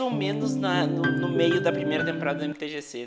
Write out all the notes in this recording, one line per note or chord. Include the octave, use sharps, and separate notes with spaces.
D3
C4
D3
C3 G6
G3
G6
D4
E3 F#6
D4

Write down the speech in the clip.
ou menos na, no, no, meio da primeira temporada do MTGC,